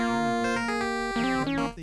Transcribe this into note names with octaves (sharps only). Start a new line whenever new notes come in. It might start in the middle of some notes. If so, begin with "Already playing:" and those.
Already playing: A#3 F4
C5
A#4
G#4
G4
A#3
C4
C#4
A#3